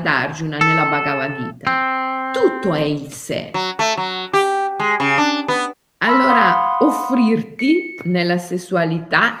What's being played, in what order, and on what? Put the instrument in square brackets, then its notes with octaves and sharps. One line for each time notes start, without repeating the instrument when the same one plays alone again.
[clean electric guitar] A4
C4
[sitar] F#3
A3
F#3
G4
G#3
C#3
D4
B3
[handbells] B5 C6 E6 F6 B6
F5 F#5 B5 C6 D#6
C#7